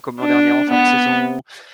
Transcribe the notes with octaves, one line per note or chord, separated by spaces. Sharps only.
D4
B3